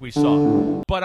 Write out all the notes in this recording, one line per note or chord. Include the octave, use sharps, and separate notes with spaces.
D3
A2
G2